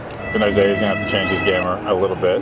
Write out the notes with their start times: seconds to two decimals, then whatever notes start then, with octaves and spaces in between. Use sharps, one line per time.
0.18 G#2 E3 G#3 E5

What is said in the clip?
and Isaiah's going to have to change his game a little bit.